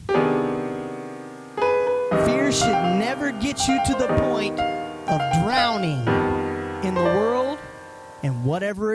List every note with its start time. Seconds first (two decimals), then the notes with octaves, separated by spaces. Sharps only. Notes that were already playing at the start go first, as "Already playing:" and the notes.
0.09 G4
0.14 C3 D#3 B3 D4 G#4
1.57 G#4
1.62 B4
1.87 B4
2.11 C2 C3 D#3 D#5
2.61 F5
2.73 G5
2.84 F5
3.60 G5
3.69 F5
3.78 G5
3.93 C5
4.01 D5
4.09 D#2 D#3 G3 B3 D#4 D#5
4.58 F5
5.08 G5
5.20 F5
5.31 G5
5.53 G5
5.57 F5
6.07 F2 D#3 G3 B3
6.96 C5
7.05 D5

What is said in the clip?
Fear should never get you to the point of drowning in the world and whatever